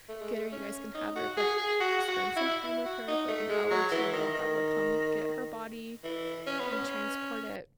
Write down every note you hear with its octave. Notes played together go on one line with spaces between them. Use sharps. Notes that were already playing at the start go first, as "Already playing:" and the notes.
A3
G#3
A3
C#4
D#4
F#4
G#4
G#4
F#4
F#4
E4
E4
F#4
D#4
A3
G#3
F#3
E3
D#3
D#3
E3
C#4
B3
C#4